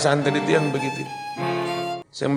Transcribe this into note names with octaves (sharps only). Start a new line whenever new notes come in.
D3 G3 A#3 A5
A5
A5
G#5
C#3 F3 A3
F5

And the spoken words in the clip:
santri itu yang begitu. Yang